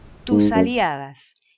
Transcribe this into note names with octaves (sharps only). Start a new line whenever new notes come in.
G#2
F#2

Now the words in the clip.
tus aliadas,